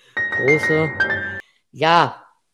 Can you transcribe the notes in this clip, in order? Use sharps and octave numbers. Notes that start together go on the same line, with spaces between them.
A#6
A#6
C7
A#6
G6
A6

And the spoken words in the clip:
große, ja,